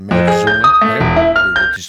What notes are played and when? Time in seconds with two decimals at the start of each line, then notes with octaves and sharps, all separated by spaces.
0.11 F2
0.27 G#4
0.47 G6
0.64 D#6
0.81 A3
1.00 E1
1.16 E4
1.36 F6
1.56 G6